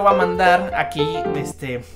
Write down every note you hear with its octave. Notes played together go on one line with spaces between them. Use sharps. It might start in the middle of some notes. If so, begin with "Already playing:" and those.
C5
A4
C5
F5
A4
F4
D3 F3 A3 G4